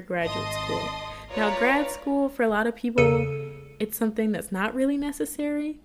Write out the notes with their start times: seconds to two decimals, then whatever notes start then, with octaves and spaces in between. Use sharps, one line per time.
0.21 G#1 D#5 A5 C6 D#6
1.30 F4 B4 C#5 D5 A#5
2.98 E2 C#3 A4 C#7 D#7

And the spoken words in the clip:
graduate school. Now, grad school, for a lot of people, it's something that's not really necessary,